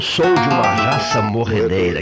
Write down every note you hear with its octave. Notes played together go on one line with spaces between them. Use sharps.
F#4
A#3
F3
G4
E5
G#5
A4